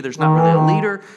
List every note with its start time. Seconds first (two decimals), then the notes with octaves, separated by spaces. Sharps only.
0.18 D#3
0.36 E3
0.53 D#3